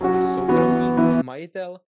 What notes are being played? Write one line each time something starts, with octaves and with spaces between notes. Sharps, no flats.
F#3 C#4 F#4
E3 B3 F#4
E3 B3 E4